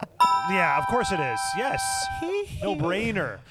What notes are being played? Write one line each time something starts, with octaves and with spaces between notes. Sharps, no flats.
G5 B5 E6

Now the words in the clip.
yeah, of course it is. Yes. no brainer.